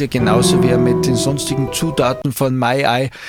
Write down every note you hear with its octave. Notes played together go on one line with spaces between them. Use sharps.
E2 B2 F#3 B3 D4 G4
F4
E4
D#4
E4
E4
G4
B4
C5
D#5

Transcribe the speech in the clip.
ja genauso wie mit den sonstigen Zutaten von My Eye.